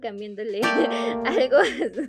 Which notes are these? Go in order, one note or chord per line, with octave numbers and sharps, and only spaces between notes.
A3 A#3 G4 D5